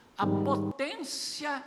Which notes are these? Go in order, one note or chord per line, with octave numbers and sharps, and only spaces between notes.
G#2 D#3 G3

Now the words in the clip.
a potência